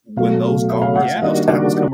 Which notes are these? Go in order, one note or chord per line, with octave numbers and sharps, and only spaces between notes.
B2 F#3 A3 F5
E5
F5
F#5
D#3 G3 A#3 D4 F#4 D#5
D5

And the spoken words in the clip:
when those guards yeah. and those tackles come